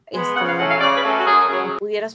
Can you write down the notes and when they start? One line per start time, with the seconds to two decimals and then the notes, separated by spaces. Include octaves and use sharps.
0.13 G#3 B3
0.35 C#3 F#5
0.47 F5
0.58 F#3 A3 C#4 F#5
0.69 F5
0.80 C#3 D5
0.96 B4
1.03 F#3 A3 C#4
1.19 F#4
1.25 F#2 G#4
1.48 C#3 F#3